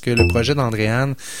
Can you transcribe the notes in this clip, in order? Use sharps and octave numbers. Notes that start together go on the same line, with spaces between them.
F2 E7